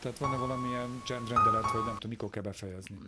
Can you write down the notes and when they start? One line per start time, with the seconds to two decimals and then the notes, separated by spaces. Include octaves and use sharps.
0.24 C#6
1.36 D#6
1.64 C#6